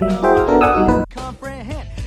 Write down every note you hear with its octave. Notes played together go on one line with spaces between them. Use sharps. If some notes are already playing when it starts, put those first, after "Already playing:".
F#3 G3 E5
E4 F#4 G#4 C5 E5 G5
B3 D4 F#4 A4 A#4
D5 F#5 G#5 D#6 E6
G3 D#4 F#4
A#1 F#2 A#2 D#4 B4